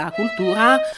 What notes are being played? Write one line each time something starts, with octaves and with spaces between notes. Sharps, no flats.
E5
D#5